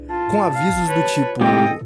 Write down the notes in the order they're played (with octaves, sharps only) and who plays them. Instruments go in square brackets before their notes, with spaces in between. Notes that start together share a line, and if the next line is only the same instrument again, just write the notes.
[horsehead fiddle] F4 [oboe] A5
[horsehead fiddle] F5
B4 C#5
[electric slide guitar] G#2 C3 G4 [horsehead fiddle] A4 D#5 [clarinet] G5